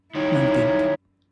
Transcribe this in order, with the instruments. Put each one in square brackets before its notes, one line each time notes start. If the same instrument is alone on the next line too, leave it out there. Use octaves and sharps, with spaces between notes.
[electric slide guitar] D#3 F#3 G3 [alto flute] D#4 [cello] E4 [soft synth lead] C#5